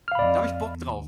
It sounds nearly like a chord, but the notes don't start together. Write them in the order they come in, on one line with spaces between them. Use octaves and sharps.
F6 F5 B5 D5 D#5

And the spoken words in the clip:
Da habe ich Bock drauf.